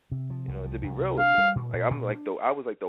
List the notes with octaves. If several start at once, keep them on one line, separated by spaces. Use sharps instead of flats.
C3
F3
C2
F3
C2
C3
D4 F5
G3
A#2
A#2
A#2
D4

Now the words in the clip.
You know, to be real with y'all, like I'm like the, I was like the